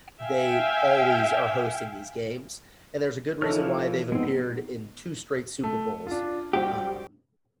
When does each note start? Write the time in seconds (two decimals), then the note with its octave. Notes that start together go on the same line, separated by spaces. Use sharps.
0.22 E5 F5 G5 G#5
3.42 E3 F3 D#4 A4 C#5 F6
4.12 G#3 B3 C4 D#4
5.63 A3
6.07 D4 F4
6.53 G3 F#4 G4 C5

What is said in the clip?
they always are hosting these games. And there's a good reason why they've appeared in two straight Super Bowls. Um,